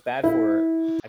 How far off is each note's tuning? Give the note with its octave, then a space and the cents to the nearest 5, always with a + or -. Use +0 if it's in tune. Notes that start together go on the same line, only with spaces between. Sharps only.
E4 -20